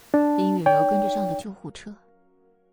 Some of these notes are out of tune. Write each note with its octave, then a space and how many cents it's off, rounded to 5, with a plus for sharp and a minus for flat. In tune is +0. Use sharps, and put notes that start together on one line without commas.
D4 +0 A5 +0
D#4 -40 C#5 +45 G5 +10